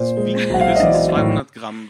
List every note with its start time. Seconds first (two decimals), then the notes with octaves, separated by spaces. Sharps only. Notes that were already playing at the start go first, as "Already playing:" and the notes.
Already playing: A#2 C5
0.17 G#3
0.50 B1 F#5
0.61 F5
0.69 E5
0.76 D#5
0.83 E3 D5
1.16 A2